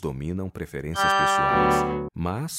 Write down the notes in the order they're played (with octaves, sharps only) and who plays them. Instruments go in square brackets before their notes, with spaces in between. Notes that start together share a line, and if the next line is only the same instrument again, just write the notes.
[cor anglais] G3 [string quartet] G6
[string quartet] D2 F#3 B3